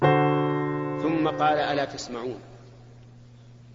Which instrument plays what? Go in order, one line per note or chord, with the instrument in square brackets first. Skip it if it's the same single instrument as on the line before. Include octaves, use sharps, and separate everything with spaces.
[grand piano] D3 F#4 C5